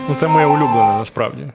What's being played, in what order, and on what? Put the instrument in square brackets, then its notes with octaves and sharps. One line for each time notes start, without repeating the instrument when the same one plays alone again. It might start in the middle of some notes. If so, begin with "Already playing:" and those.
Already playing: [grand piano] C4
[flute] A#5
G5
A5
A5
G5